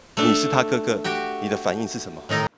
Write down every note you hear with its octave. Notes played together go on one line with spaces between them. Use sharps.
A3 D4
F#4 G4 G5
A2 D#3 D#4 A#4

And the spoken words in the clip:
你是他哥哥，你的反应是什么？